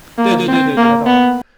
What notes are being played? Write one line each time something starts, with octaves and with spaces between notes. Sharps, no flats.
A#3
C4
A#3
B3